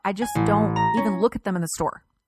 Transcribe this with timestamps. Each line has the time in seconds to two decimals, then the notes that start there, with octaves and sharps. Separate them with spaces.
0.22 G#5
0.35 A1
0.76 A#5
0.97 C#4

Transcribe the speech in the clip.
I just don't even look at them in the store.